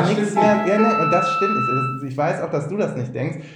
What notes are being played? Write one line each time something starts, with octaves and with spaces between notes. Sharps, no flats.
E5 G#5 A5
A4 E6